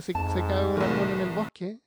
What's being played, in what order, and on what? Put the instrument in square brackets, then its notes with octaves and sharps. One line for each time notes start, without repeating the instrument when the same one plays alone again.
[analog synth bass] F2 [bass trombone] G#2 [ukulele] A5
[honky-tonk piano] C2 A2 [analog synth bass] E3 [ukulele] A#4